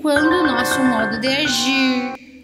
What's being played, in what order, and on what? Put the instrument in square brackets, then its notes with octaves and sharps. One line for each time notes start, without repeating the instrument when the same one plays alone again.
[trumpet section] D4 F#4 C5 [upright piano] G6
[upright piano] A6
G6
A6
G6
A6
G6
A6
G6
[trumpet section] C4 F#4 C5 G5 [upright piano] F#6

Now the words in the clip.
quando o nosso modo de agir,